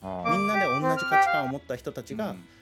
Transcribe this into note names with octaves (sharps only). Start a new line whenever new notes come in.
A#3 D6
G4
C4
F6
G4 G5
F5